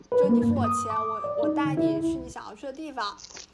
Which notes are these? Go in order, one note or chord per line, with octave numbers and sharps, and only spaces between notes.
B4
A#3
G2
D#6
D6
D5
D#4
D3
E4
C2